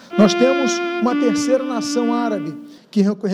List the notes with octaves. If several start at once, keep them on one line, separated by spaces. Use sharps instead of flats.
F4
D4
D4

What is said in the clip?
nós temos uma terceira nação árabe, que